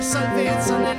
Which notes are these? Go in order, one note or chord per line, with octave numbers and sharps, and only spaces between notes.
A#2 A#3
G3 B3
A#2 A#3
G3 B3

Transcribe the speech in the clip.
salvezza nel